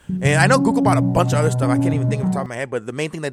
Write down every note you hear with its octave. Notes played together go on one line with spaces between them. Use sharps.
F#3
C#3
F#3
C#4
C#4
B2
F#3
B2
B2
B2
C#4
B2
B2
G#3
F#3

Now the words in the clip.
and I know Google bought a bunch of other stuff. I can't even think of the top of my head, but the main thing that